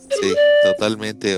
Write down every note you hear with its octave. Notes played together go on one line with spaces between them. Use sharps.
C#5
G#4
F#4
A4
D5